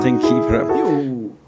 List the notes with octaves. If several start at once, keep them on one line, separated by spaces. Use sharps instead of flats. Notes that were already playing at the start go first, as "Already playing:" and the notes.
Already playing: D#4 F#4
E4 G#4
F#4 A4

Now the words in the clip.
Tem que ir para... E o,